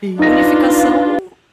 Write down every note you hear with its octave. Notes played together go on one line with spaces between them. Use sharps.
D4 D#4 F4 B4 A#6